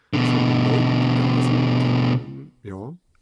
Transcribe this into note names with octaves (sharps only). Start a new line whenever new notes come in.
B2 D3